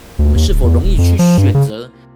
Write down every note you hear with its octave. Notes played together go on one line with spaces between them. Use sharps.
D2
D#2
D1
E2
D#1
F2
F3
G2
C#3